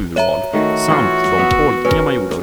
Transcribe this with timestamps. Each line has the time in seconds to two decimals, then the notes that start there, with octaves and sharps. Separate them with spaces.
0.16 C#5 E5 A#5
0.53 D#3 A3 F#4
0.88 E3 E4 F4
1.38 B3 E5
1.85 C#4 A#4 B4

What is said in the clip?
urval samt de tolkningar man gjorde av